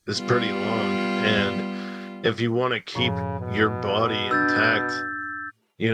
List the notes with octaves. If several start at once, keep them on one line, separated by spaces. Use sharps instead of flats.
G3 B3 F4
F#2 A2 C#3 F3
B2
D4 E6 G6 A6